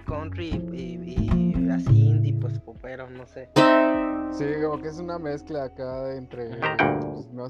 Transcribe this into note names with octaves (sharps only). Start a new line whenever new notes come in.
F#2
F3 E4
G#2 A3
F3 A#3
F3 C4
A2 C#3
C4 D#4 D5 E5
D#3 G4 C5 A#5
D2 G2 A#2 A#3 F#5 G5